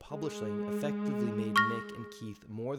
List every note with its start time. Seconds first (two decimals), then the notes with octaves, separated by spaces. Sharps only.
0.12 G#3
1.56 C#6 F6 A#6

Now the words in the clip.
publishing effectively made Mick and Keith more